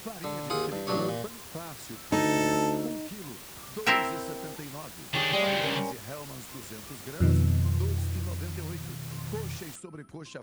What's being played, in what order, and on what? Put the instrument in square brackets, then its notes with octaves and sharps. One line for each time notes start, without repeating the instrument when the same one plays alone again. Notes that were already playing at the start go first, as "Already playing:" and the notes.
[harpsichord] D3
D#2 F4 G#4 F#5
G2
A1 G2 F#3 D4 C#5
A#2
[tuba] D2 [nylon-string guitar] D#4 [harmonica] A4
[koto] C4 E4 A#4 E5 G5
[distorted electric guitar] D#3 D4 [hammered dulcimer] G4 G#4 C#5
[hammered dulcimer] G3 C5 [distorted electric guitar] G#3
[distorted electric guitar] G2 C#3
[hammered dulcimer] C#4 A#4
[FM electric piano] F2 B2 D#3